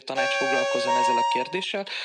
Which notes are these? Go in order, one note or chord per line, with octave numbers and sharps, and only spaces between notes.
C#5 G5
A#5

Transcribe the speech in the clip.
tanács foglalkozzon ezzel a kérdéssel.